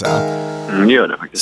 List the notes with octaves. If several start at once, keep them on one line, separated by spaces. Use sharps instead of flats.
D#3 G#3 E4 A#4 F5